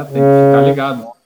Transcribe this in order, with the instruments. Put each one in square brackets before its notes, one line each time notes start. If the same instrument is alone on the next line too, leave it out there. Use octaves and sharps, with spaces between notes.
[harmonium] C#3